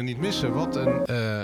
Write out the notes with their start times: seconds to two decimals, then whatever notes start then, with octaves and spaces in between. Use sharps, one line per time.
0.17 D#2 C#3 F3 C4 D#4
0.86 C#5